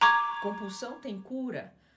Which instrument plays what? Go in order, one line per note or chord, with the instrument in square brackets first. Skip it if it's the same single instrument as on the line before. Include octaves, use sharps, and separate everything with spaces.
[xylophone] A#5 C#6 D6 G#6